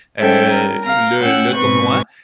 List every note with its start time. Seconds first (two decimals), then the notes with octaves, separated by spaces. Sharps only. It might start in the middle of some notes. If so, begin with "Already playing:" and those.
0.20 G3 C#4 A4 E5 G5
0.52 A#4
0.83 F5 A#5
1.20 A2 C#4 F#5 G5 E6 F#6
1.55 G#2 B2 C4 B4 C#6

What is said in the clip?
euh, le, tournoi.